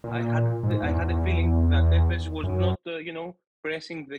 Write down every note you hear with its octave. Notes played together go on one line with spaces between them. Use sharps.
A#2
G#2
E2
E2
F#2